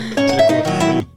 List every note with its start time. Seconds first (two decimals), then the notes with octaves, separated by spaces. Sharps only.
0.17 G#2 C#4 C#5
0.29 F#5
0.39 E5
0.49 D#4 D#5
0.65 D#3 F#3
0.80 E4 E5